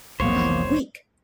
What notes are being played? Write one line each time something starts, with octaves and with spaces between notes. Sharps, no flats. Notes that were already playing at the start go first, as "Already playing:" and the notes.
F1 C2 E3 F#3 A#3 B3 C5 C#5